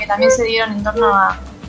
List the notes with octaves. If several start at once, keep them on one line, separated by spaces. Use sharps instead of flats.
C5
A#4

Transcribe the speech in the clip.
también se dieron en torno a,